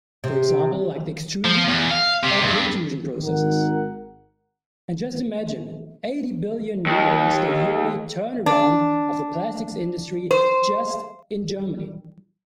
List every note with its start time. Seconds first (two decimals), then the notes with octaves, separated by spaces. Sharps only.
0.24 C3
1.45 F3
1.68 E2
1.91 F5
2.24 C3
2.42 C#2 G2
3.23 G#1 D#3 A#4 F#5
6.86 D#2
8.46 D4
10.31 C5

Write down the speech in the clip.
For example, like the extrusion or pultrusion processes. And just imagine, 80 billion euro is the yearly turnaround of the plastics industry just in Germany.